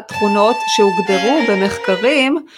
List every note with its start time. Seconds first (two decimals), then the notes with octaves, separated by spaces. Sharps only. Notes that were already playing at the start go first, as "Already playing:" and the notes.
0.11 A5
1.08 C#4 F5
1.37 A#4
1.83 B4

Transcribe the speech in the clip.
תכונות שהוגדרו במחקרים,